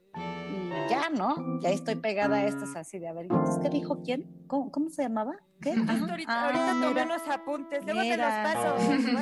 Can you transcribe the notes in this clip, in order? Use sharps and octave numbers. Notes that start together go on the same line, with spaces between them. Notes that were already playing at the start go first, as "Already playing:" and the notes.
E2 F3 A4 D5 A5
D3 E3 E4 F4 G4 C5 C#5 A#5
E3 B3 C4 D6
C#3
D#3 F3 A3 C4 D4 F4
E4
A#2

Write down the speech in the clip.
y ya, ¿no? Ya estoy pegada a estas así de, a ver, ¿y entonces qué dijo quién? ¿Cómo, ¿Cómo, se llamaba? ¿Qué? Ah, ahorita, ahorita tomé unos apuntes, luego te los paso.